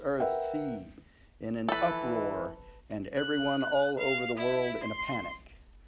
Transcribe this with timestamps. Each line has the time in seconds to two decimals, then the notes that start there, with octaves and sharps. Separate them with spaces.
0.20 A#4 B4 E5 F#5 G5
1.69 E3 A4 B4
3.17 F#6
3.98 F5
4.38 E4
4.84 C6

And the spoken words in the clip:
earth, sea in an uproar, and everyone all over the world in a panic.